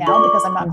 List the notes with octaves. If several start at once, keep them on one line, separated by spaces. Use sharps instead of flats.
F4 A4 D5 C#6
D6
C#6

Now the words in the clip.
now because I'm not mm-hmm.